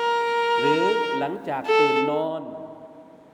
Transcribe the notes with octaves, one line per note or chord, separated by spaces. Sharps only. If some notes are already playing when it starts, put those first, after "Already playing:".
Already playing: A#4
A4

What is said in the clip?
หรือหลังจากตื่นนอน